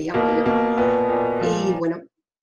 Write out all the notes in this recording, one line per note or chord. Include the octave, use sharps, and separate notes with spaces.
B2 A#3
B2 A#3
A#2 B3
A#2
F3